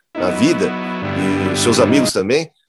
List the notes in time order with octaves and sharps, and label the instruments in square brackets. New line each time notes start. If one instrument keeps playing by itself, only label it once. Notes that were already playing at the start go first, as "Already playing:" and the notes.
[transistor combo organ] F#3 B3 E4 [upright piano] D#4
[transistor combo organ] G2 D3 G3 B3 E4 [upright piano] D4
[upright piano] D4
[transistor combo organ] C#3 F3 G#3 [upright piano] D#4